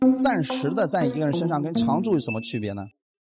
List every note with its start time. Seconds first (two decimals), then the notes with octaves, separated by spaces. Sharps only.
0.02 C4
0.50 C4
1.01 B3
1.33 F3
1.75 A#2
2.28 E7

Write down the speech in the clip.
暂时的在一个人身上，跟常住有什么区别呢？